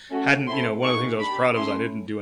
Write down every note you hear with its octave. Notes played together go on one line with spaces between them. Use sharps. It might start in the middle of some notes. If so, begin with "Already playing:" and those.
A3 C#4 F#4 A4
C4 E4 A4 C6
A#3 D#4 G#4 C#6
D4 B5
G4
A3 C#4 E4 C6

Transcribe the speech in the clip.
hadn't, you know, one of the things I was proud of is I didn't do